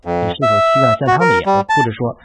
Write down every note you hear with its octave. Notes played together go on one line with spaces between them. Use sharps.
F2
E5
F#4
A#4
G3
A5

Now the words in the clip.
你是否希望像他们一样？我哭着说，